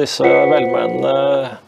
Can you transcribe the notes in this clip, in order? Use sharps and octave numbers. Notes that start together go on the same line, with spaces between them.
F4 B4 C5 F#5 B6 C#7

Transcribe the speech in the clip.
disse velmenende